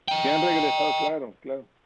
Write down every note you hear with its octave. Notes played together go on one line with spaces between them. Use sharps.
D#5 G5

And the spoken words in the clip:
Que han regresado, claro, claro.